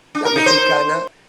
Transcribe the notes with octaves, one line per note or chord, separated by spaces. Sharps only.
D4
A#4
D#4
C5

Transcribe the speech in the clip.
la mexicana,